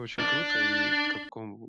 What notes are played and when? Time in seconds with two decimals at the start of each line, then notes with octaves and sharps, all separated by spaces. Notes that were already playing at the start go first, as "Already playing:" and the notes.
0.19 D4